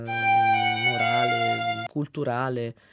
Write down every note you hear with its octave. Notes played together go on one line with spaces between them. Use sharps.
G5
F#5
F5